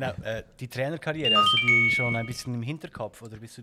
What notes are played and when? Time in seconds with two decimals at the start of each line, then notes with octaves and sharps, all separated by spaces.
1.25 F7
1.36 D#6
1.46 G7
1.57 D7
1.68 C#7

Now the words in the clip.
Genau, äh, die Trainerkarriere, hast du die schon ein bisschen im Hinterkopf oder bist du